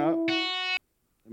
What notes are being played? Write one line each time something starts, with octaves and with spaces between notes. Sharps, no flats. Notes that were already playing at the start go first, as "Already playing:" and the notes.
Already playing: E4
F#4